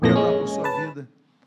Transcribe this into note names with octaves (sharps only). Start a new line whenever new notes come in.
A#1 F2 A#2 E3 A3 A#6
G#3 C#4
B4 A5